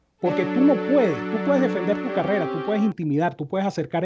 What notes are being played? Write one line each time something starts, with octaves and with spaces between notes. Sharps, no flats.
F#3 D4 A4
C4 C#4 G4